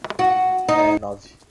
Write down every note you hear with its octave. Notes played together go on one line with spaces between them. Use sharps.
F#4
D#4